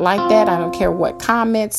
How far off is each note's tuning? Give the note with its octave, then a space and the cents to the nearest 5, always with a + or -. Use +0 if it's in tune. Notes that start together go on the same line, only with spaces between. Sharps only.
C4 +0 F4 +0